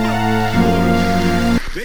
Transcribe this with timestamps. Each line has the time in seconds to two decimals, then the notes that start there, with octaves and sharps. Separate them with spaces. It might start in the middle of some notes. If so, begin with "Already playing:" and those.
Already playing: A2 A3 F5 A5 A#5
0.11 F#5
0.53 F#2 F3 A#3 F5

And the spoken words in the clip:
mu? Doğru. Ve